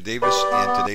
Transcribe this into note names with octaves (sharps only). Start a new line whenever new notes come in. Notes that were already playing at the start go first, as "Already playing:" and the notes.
G4 B4 D5
D5
B3
B3